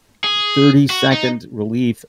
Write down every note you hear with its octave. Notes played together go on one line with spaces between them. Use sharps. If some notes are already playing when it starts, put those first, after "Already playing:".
G#4
F#4
D#4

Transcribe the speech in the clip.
30 second relief?